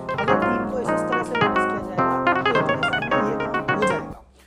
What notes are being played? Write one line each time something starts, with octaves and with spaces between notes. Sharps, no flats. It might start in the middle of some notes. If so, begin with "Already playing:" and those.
Already playing: C3 F3 G#3
C5
A#4
G#2 F#3 A#3 C#4 G#4
F4
A#2 F3 G#3 D#4
F#4
A#4
G#2 F#3 C4 D#4 G#4
F#4
F2 C3 F3 C4
F4
F#4
G#4
C3 D#3 G#3 C#4 C5
C#5
F5
F#5
G#5
C#3 G#3 C4 D#4 C#5
A#4
F#4
G#2 D#3 A#3 C#4 F#4
C5
A#4